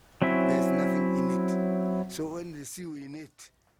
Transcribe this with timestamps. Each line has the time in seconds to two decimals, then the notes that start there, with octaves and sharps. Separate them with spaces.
0.22 F#3 C4 C#4 E4